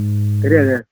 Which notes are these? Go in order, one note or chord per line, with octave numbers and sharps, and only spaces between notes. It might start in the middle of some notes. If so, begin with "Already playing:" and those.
Already playing: G#2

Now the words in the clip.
தெரியாது.